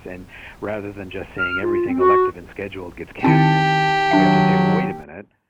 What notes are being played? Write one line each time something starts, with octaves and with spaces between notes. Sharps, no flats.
F6
F4
C4
F#4
D#3 C4 E4 G4 A5 C#7
F#3 D4 E5